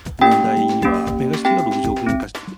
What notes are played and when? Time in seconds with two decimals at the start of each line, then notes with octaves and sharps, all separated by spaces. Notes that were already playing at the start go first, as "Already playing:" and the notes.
0.21 A#3 C#4 G4 G5
0.83 A#3 C#4 G4
1.45 C4 G4 G5
2.07 C4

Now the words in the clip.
年代にはメガシティが60億人化